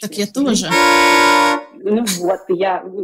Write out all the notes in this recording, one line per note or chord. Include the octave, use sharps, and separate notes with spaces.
D4 F4 A#4 B4 C#5